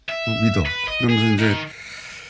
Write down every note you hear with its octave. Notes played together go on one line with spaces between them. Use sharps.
E5
B4
D#5
G#4
D#3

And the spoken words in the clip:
어, 믿어. 그러면서 이제